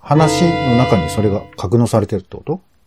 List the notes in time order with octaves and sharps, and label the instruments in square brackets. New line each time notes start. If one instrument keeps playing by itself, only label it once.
[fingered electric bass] F1 C#3 [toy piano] D#4 E4 A4 [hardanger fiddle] B4 F5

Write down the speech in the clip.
話の中にそれが格納されてるってこと？